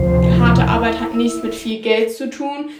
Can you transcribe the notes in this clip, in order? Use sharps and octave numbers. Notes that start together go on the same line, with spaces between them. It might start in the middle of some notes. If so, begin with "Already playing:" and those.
Already playing: D2 C3 F3 C5
E4